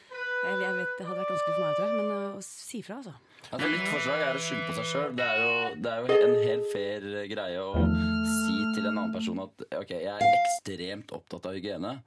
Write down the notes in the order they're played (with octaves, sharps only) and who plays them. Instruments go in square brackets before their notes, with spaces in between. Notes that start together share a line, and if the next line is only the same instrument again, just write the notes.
[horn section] B4
D5
[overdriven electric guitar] E3
F#4
[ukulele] G#4 A4 D#5
[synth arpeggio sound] E2 D#3 F3 [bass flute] A3 [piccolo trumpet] F6
[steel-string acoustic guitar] F5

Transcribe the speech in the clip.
jeg jeg vet, Det hadde vært vanskelig for meg, tror jeg, men eh, å si fra, altså. Altså, mitt forslag er å skylde på seg sjøl. Det, er jo- det er jo en helt fair greie å si til en annen person at ok, jeg er ekstremt opptatt av hygiene.